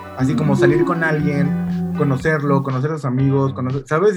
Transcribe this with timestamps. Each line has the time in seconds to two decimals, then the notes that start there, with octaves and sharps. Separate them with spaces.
0.18 C4
0.31 A#3
0.38 G#3
0.44 G3
0.57 F4
0.69 E4
0.82 C#4
0.94 E3
1.06 E3
1.19 F3
1.32 F3
2.44 F3